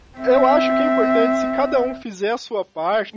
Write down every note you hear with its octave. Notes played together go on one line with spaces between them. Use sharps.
C4 E5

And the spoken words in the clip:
Eu acho que é importante se cada um fizer a sua parte.